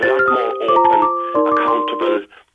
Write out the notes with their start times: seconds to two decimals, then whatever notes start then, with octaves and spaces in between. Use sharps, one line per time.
0.03 G4 C5 A6
0.19 F6
0.28 D#6
0.68 F4 C5 D6
0.76 A#5
0.84 A5
0.93 A#5
1.02 D6
1.34 D#4 A#4 D5 C6
1.52 D6
1.68 C6
2.01 F4 C5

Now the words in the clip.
A lot more open, accountable.